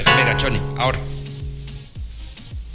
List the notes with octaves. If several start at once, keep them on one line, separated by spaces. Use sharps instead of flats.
C#3 G#3 F#4 A4 B4 C#5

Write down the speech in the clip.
Venga, Choni. Ahora.